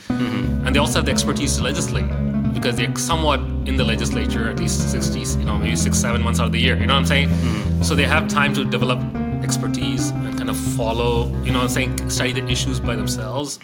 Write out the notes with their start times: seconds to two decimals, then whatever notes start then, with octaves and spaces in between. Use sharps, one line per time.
0.10 B2 B3
0.27 B2
0.44 C#2
0.60 C#2
0.72 B3
0.76 B2 A#3
0.93 C#2
1.10 C#2 A3
1.27 B2
1.44 C#2
1.60 C#2
1.77 B2
1.94 C#2
2.00 G3
2.11 C#2 G#3
2.27 C#2
2.34 A3
2.44 B2 A3
2.56 A#3
2.61 B2
2.78 C3 B3
2.95 C3
3.12 C#2
3.28 C3
3.45 C#2
3.61 C#2
3.79 C#2
3.95 C3
4.12 C#2 B3
4.28 C3
4.34 A#3
4.45 C3
4.57 F3
4.62 C#2
4.79 C#2 F3
4.96 C3 E3
5.12 C3
5.29 C#2
5.46 E2 D#3
5.63 E2
5.79 E2 G#3
5.96 C3
6.12 E2
6.30 E2
6.47 E2
6.63 E2
6.80 E2 G#3
6.97 E2
7.02 G3
7.14 E2
7.25 G3
7.30 E2
7.47 C3
7.64 E2
7.81 E2
7.97 E2
8.14 C3 G#3
8.31 C3
8.48 C3
8.65 C3
8.81 C3 A3
8.98 D2
9.15 D2 A#3
9.32 C3
9.48 C3 A#3
9.65 D2 C4
9.82 C3 C#4
9.98 C3 D4
10.15 D2 C4
10.32 D2
10.49 D2
10.66 C3
10.82 C2
10.98 B2
11.16 C2
11.33 B2
11.49 B2 C4
11.66 C2
11.82 B2
11.99 B2
12.16 B2
12.33 B2
12.50 C2
12.67 B2
12.84 C2 B3
13.00 B2